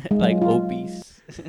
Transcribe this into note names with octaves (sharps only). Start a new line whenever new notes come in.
G#3
F#3
F4
F4